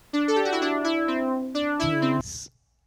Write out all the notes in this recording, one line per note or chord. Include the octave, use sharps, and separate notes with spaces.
D4
A4
G4
F#4
E4
D4
E4
C4
D4
E4
C4